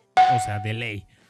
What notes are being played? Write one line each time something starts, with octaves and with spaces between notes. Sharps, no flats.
F#5